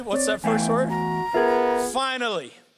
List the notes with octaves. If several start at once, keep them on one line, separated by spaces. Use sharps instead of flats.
C4 C#5 D5
E2 E3 A3 F5 G5 G#5
F#4 A#5
B3 F4 G#4 A#4 E5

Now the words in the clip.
What's that first word? Finally.